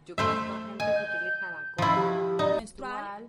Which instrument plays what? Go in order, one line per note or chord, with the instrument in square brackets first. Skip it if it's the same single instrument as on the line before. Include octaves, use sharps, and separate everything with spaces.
[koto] A3 C5 E5
[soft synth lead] D#5 [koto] G#5
[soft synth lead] G6
[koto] F3 E4 [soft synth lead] B5
[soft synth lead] G4
[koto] D#4 [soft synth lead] D5